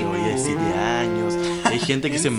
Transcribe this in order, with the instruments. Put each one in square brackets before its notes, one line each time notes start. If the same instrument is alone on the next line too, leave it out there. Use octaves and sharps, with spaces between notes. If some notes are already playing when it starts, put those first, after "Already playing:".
Already playing: [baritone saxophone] F3
C3
D3
E3
F3